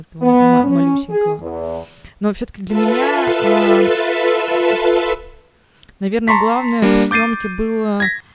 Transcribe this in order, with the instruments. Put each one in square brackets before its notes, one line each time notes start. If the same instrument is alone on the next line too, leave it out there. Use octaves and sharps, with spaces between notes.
[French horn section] B3
C#4
G#4
E2
[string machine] F4 A4 B4 E5 A5
[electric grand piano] A5 A#5 C6 C#6 B6
G3 A#3 D4
D6 G6 A6 C7 D#7
G#6 A#6 B6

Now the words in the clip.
этого малюсенького. Но все-таки для меня, э, наверное, главное в съемке было